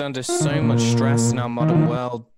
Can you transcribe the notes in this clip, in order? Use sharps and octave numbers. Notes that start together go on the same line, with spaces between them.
F4
D#3
C#3
A#2
D#3
F3
D#3